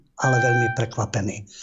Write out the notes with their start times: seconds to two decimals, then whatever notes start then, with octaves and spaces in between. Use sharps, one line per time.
0.23 G5